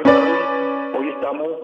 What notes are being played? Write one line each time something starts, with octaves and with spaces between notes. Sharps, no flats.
C#4 B4 D5